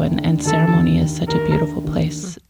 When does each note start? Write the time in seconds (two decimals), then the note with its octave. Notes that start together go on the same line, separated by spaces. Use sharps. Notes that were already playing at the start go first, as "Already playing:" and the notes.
Already playing: D#2 A3
0.18 D3
0.45 D#2 A4
0.73 D#2
1.01 D#2
1.29 D#2 A#4
1.57 D3
1.85 D#2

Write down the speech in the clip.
And, and ceremony is such a beautiful place mm.